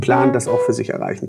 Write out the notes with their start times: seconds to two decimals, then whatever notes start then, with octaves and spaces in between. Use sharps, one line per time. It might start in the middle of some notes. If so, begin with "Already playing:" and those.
0.10 C#4
0.47 B4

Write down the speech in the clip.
Plan, das auch für sich erreichen